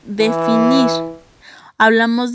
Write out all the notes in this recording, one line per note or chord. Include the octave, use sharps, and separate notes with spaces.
E3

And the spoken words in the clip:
definir hablamos